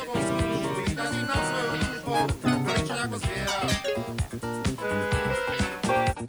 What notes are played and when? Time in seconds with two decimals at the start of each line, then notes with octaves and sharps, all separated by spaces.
0.15 E1 G2 A#2 G3 E4
0.96 C#4 D4 F#6
1.36 C2 B2 D#3 F3 D#4
2.14 D#3 D#4 C5 G#5
2.44 G#2 C3 B3 D4 F#5
2.67 F#3 F#4 A#4 E5
2.89 B3
3.47 F#5 A#5 B5 D6
3.68 D#5 G5 D6 G#6 C7
3.84 G#4 C#5
4.82 G#3 B4
5.30 A#4 C5
5.61 G2 B2 F#3
5.89 A#3 D4 G4 C5 G5 C#6